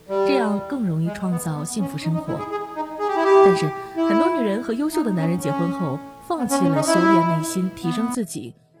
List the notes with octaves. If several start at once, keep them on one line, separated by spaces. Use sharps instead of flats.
G3
G#3
B3
B3
C#4
D#4
D#4
E4
G#4
G#4
D#4
G#4
G4
E4
G4
E4
D#4
C#4
C#4
B3
C#4
C#4
D#4
E4
B3